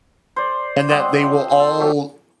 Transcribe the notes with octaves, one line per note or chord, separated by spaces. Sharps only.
C5 D5
G3 C4 D#5 F#5
F3
A4
F3 F#3 A3 G4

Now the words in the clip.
and that they will all